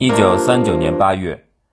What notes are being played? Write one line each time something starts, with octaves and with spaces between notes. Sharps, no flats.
G2 F3 A#3 D4